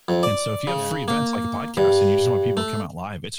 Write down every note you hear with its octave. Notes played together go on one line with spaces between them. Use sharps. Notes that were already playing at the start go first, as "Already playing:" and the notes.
F2
D5
C#3
A#3
G2
A3